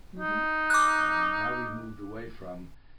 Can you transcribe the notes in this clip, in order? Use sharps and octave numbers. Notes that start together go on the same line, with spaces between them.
D#4
D6 F#6